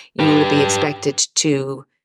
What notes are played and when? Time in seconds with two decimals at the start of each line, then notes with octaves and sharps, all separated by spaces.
0.19 G4 B4